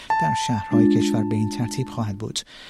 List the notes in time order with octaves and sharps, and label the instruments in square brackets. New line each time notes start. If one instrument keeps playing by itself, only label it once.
[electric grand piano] A5
[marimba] G#3 D4 F4